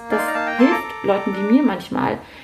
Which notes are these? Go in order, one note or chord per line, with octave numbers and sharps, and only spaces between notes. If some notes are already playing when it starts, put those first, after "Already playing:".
Already playing: A#3
D#4 D5 F5
C6
A#5
A#3 F5 A5
G5 A#5
A4 A5 C6
A#5 D6
A4
A4
D4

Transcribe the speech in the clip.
Das hilft Leuten wie mir manchmal,